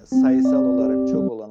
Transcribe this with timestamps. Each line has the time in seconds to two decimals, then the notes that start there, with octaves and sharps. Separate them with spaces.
0.12 C4
0.45 D5
0.79 G4
1.13 G3